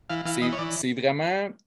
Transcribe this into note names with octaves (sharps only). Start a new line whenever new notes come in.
E3 F5
E3 F5
E3 D#5
C#5
E3 D5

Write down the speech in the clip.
C'est vraiment